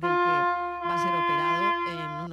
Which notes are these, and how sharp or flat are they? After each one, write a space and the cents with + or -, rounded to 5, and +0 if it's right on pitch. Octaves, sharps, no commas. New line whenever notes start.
F4 +15
F4 -25